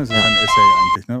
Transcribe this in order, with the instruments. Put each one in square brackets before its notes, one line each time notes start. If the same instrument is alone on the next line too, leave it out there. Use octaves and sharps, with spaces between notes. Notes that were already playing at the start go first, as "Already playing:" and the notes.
[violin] E5
C6